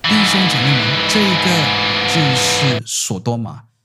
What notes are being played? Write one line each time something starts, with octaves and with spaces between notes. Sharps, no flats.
G#2 E3